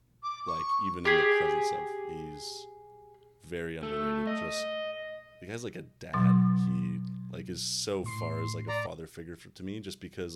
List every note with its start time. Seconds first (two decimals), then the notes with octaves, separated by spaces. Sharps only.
0.23 D6
0.47 C#6
1.05 G4 G#4
3.83 A3
4.27 D#5
6.13 B2 F#3 C6 A6
8.04 A2 C6 C7
8.68 D5 A#5